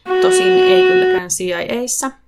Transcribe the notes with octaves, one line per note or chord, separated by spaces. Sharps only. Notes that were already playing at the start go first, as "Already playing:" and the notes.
F#4